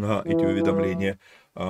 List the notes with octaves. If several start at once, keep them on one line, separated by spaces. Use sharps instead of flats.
E3
E3